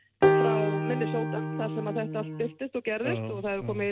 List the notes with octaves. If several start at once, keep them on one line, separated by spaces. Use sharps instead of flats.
D#3 G4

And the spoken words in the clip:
frá Minnesota þar sem að þetta allt byrtist og gerðist Já, og það hefur komið